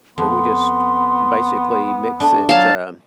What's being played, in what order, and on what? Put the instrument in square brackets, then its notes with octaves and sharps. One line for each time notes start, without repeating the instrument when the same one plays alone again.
[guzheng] F2 [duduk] B3 [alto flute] C6
[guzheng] A3 D4
[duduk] F#3 [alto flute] C#5 [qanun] F5 A5